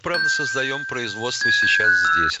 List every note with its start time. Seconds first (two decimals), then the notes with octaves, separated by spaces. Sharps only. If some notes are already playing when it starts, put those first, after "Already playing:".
0.14 G6
1.41 G#6
1.62 G6
1.84 F#6
2.05 E6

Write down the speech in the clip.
правда, создаем производство сейчас здесь,